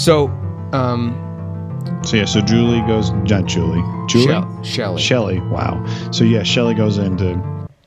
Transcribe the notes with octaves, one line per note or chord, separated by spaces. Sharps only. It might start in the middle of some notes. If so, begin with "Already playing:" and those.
Already playing: C#3 F#3
F#2
G2
E3
A3
G2
G2 A5
E3
A3
G2
A3
C3
F3
E2
A3 G5
C3 E5
F3 F#5
E2 G#5
A2
F3
G#3
A2
A2 A#5
F3 B5
G#3 C#6
A2 C6
A2
F3
G#3
A2
A2
F3
G#3
A2
A#2 B5
F3
A3
A#2
A#2
F3
A3
A#2
A3 A5
D3
F3
G2
A3
D3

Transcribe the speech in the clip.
so um so yeah, so Julie goes, not Julie, Julie, Shelly. Shelley. Wow. So yeah, Shelly goes in to